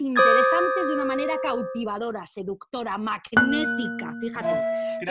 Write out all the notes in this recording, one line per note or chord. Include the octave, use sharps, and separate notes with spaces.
C5 D6 D#6 G#6 A6
A#3 F#6
E5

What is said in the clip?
interesantes de una manera cautivadora, seductora, magnética, fíjate. Oh, gracias